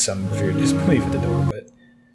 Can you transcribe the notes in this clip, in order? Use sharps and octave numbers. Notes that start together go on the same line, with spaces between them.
G#2 D#3 C#4
F#2 D#3
D#2 C#3
F#2 C#3 F4